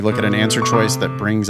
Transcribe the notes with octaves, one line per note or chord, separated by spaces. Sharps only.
B2
A3
C#6
C3 D6